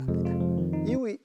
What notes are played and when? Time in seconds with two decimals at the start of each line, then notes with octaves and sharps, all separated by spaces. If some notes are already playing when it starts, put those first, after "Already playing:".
Already playing: C3
0.08 F2 G#3
0.25 F4
0.40 F3
0.58 D#3
0.73 D#4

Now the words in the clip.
납니다. 이후